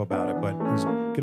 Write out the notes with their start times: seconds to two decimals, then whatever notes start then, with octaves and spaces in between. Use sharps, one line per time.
0.11 B3 D4
0.36 E3
0.60 A3 C#4
0.86 A#3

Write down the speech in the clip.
about it. But there's going